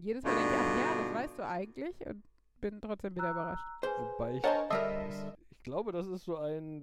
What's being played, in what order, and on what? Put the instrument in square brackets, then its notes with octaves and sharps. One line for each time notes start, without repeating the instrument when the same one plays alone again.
[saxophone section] G2 B2 D3 D4 D#4 F4
[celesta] A#5 E6 F#6
[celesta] G#4 B4 G#5 [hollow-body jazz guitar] C5
[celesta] D4 G#5 [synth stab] A#4 C#5 A5 [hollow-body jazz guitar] C5 D#5 F#5
[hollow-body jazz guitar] D3 G3 A#4 [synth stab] A4 D#5 E5 [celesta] C7